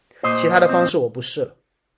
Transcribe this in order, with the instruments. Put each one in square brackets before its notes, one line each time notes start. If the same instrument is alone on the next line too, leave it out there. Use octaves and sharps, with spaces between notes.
[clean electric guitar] A#2 C5 D#5
C4